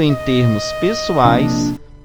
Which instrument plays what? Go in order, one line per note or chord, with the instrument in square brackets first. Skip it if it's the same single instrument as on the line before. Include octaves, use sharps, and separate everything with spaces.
[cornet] D#5
[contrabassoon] A#1 [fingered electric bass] C3 [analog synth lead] D4